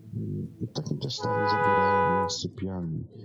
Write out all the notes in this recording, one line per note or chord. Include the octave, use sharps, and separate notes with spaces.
G#4 B4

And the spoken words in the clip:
w takim też stanie zabierają ją z sypialni.